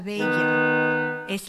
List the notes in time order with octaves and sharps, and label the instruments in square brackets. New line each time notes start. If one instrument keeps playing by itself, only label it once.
[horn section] D#3 B3 D#4